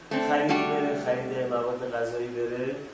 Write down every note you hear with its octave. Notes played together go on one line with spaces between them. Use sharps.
A3 C4 D4
G3 A3 D4 F#4 G4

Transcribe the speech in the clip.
خرید بره خرید مواد غذایی بره